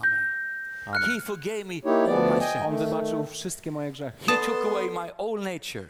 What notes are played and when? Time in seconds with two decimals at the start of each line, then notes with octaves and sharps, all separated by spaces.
0.03 G6 A#6
0.93 F6 F#6 C#7
1.85 A#3 D#4 E4 G4 C#5
2.06 D2 F3 B3 D5
2.40 D#5 G5 G#5
2.65 D#3 A3
4.28 B3 A4 B4 D5 A5 C6 D#6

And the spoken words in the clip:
Amen. Amen. He forgave me all my On sins. wybaczył wszystkie moje grzechy. He took away my old nature.